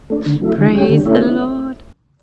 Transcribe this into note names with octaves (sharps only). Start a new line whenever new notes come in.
A3 D4
D3
F#3 A3 E4
D3
G3 C#4 G4
D3
A3 C#4 E4